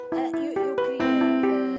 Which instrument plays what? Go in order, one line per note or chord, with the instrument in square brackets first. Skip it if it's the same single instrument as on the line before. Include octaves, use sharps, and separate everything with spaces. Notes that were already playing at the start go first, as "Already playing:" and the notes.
Already playing: [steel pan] B4
E4
E4
G4
B4
[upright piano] C4 [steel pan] E4
[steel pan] E4
G4